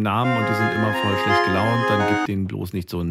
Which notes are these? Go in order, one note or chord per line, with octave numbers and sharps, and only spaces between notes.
C4 F5
G#4
F4 G#5
C4
G#5
C4 A#5
G#4
F4 C6
C4
C4 G#5
G#4
D#4 F#5